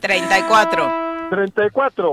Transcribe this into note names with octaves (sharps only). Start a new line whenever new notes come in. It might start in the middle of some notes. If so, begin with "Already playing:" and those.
E4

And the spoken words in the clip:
34. 34.